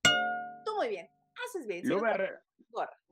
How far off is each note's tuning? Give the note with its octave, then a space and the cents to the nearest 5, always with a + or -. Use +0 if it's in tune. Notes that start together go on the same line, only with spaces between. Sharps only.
F5 +45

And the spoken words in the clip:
Tú muy bien, haces bien. Luba, Herrera,